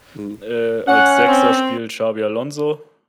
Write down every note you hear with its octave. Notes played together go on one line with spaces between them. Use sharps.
C#4 F#5
C4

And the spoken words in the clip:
Mhm. Äh, als Sechser spielt Xabi Alonso